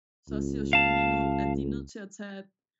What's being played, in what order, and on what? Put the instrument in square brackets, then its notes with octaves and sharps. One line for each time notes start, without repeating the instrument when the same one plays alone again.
[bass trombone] C#2
[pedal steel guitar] F5 A5